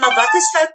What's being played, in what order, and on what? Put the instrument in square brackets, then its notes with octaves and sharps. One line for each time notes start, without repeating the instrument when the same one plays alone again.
[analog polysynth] C#6
G5
D#6
A5